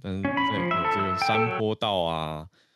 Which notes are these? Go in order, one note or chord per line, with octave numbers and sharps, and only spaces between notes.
C#4
B5
F3
E5
A4
E6
G5
A4
F#3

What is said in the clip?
但是在有这个山坡道啊、